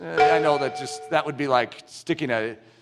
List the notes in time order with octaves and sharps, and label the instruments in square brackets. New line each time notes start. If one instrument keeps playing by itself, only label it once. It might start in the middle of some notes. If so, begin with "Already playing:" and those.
[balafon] A4 F#5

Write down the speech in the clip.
Uh, I know that just that would be like sticking a,